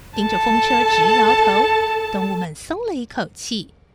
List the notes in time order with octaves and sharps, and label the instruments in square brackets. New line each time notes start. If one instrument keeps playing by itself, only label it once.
[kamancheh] A4 A5